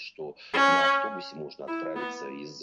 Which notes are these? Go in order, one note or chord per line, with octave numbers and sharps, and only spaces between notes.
C#4
E4
B3